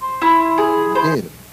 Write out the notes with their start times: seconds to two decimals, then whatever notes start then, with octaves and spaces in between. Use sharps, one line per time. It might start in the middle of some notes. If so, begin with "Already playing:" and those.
Already playing: C5
0.22 E4
0.58 G#4
0.95 C5